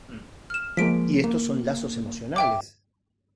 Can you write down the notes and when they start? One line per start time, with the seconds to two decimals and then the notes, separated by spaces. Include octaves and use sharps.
0.50 F6 E7
0.77 F3 G#3 A#3 B6 D7
1.24 A#3
2.36 E5 G5 D6